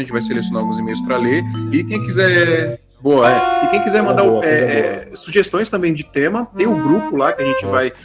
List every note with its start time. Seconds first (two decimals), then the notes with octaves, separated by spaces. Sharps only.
0.11 A3
0.34 F#3
0.60 A5
0.89 B3
1.11 A5
1.28 A2
1.54 E4
1.95 B2
2.39 F4
2.60 D5
3.24 F4 F#4
6.53 G3
6.70 D#4
7.23 D5
7.38 C5
7.60 G2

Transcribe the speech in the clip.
A gente vai selecionar alguns e-mails para ler. E quem quiser Boa, é. E quem quiser mandar boa, é, é, sugestões também de tema, tem o grupo lá que a gente vai.